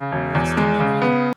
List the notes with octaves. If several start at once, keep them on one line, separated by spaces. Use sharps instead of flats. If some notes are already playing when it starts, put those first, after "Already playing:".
Already playing: C#3
E1
E2
G#3
C#3
B3